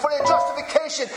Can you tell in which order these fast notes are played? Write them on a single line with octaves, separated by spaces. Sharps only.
C#5 B5 F5